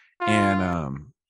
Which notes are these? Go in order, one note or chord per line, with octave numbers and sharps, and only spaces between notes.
F4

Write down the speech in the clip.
And um